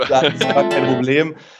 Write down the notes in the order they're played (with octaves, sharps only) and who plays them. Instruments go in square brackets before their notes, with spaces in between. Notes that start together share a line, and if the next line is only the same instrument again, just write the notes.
[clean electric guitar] G3 C#4
B2 E3 G#3
[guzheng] A3 [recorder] C4
[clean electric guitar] G3 G#3 C4 [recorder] F4
[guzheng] G3 A5 [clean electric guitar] A4 E5 F#5
[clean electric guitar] G#2 B3 F#4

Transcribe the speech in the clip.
Das ist gar kein Problem